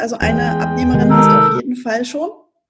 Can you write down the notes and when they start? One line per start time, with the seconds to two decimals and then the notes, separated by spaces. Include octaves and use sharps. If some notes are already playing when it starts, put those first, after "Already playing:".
0.22 E2 G#3 G5
0.93 C3 D#3 G#3
1.10 D#4 A4 A#4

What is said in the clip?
Also eine Abnehmerin hast du auf jeden Fall schon.